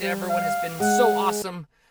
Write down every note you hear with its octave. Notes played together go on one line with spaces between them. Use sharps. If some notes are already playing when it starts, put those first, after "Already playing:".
Already playing: G3
F5
G#3 F#5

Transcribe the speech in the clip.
Everyone has been so awesome